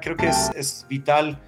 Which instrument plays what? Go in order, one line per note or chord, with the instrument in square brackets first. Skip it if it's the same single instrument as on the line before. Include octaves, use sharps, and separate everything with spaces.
[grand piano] C2 C3 F#3 A3 A5
G5
A5